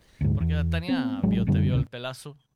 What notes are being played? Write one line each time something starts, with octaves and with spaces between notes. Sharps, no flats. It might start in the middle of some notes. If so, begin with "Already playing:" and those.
D2 G#2
E2
B3 C4
A1 F#3 G#3
F1 F#2 D3 G3
A1 D2 C3